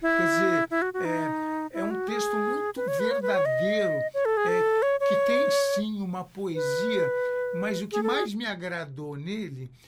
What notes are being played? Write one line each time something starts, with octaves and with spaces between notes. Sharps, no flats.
E4
E4
F#4
F#4
D#4
E4
F#4
G#4
B4
C#5
B4
C#5
B4
C#5
D#5
C#5
A4
G#4
A4
C#5
C#5
B4
G#4
A4
G#4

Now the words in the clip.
Quer dizer, é, é um texto muito verdadeiro, é, que tem sim uma poesia, mas o que mais me agradou nele